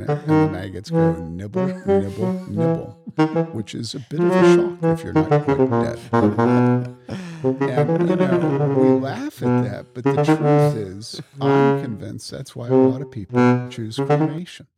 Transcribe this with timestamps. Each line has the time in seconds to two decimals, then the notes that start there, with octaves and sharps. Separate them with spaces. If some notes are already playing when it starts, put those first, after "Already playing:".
0.08 D3
0.25 D#3
0.90 E3
1.55 F#3
1.88 G3
2.21 F#3
2.54 E3
3.18 D#3
3.35 E3
4.17 F3
4.29 F#3
4.42 F3
4.82 E3
5.15 D#3
5.31 D3
5.48 C#3
5.59 C3
5.70 A#2
6.13 A#2
6.22 G#2
6.37 A#2
6.46 B2
7.44 C3
7.60 C#3
7.77 D3
7.88 E3
7.98 F3
8.09 F#3
8.20 F#3
8.31 F3
8.42 D#3
8.50 C#3
8.58 D3
8.67 C#3
8.75 C3
9.40 B2
10.06 C#3
10.17 D3
10.27 D#3
10.38 D3
11.36 C#3
12.67 C3
13.32 B2
13.98 C#3
14.09 D3
14.20 D#3